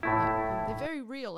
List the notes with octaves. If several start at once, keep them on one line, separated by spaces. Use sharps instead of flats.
A2 A3 E4